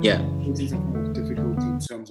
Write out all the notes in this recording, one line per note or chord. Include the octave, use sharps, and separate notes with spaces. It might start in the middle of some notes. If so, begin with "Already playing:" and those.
Already playing: E3
F#2 C#3
E2 D3 F#3
A3
A3
E2 D3 A3
B3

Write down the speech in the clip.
yeah. facing some form of difficulty in terms